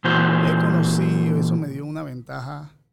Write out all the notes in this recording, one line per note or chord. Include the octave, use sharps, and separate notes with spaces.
A#2 E3 F#4 C5